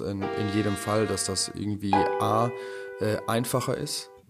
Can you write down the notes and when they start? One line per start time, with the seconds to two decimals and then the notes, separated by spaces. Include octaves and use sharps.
0.22 A#3 E4 G4 A#4
1.93 G4 B4 G#5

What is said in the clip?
in, in jedem Fall, dass das irgendwie A äh, einfacher ist